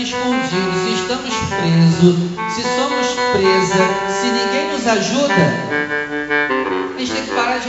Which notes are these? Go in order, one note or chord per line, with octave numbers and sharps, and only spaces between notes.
B3
C4
F#3
A3
G3
E3
F#3
A3
B3
B3
B3
A3
G3
A3
G3
G3
D3
D3
D3
D3
C3
G2
F#2
A2
G2